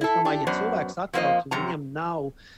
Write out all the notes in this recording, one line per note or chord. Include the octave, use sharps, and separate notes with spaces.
E4 A4
D4 G4
F#2 B3 C5 D5
F2 F3 A#3 F4 C5 D#5
F#2 C3 A#5